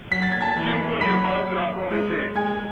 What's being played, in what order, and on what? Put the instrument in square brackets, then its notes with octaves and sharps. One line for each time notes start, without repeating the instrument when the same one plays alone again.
[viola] F#3 [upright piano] B6
[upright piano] A6
G#6
A5 A6
[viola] E3
[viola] F#3 [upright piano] B5 B6
[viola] G#3
[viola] G#3 [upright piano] G#5 G#6